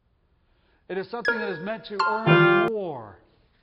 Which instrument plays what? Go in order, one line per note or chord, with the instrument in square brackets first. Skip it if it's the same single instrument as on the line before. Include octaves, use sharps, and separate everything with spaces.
[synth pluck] A#4 G#6
A5 C6 F6
[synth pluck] D#3 E3 [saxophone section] G3 F4